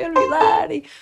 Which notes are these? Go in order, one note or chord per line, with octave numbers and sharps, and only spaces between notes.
C5 C6
A4 A5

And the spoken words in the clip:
a olvidar y